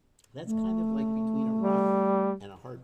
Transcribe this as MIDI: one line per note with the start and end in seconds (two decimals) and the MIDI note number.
0.46 2.31 57
1.58 2.35 55